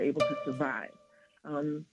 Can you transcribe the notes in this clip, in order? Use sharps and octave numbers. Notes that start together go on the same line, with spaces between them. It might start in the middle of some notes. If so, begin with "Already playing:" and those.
D5